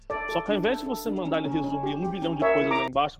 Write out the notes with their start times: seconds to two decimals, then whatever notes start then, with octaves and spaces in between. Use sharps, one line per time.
0.10 A4 D5
0.29 A4
0.49 D4
0.68 A4
0.86 A4
1.06 D4
1.26 C#4
1.45 C#4
1.64 C#4
1.83 G4
2.03 G4
2.22 C#4
2.42 A#4 C#5 E5
2.61 E4
2.71 A#5 D6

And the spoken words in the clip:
Só que ao invés de você mandar ele resumir um bilhão de coisas lá embaixo,